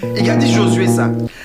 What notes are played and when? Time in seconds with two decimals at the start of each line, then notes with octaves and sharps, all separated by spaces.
0.03 A#2 B4
0.20 A#2
0.28 D#4
0.37 A#2
0.53 A#2 E4
0.70 A#2
0.87 A#2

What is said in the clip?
il a dit Josué ça.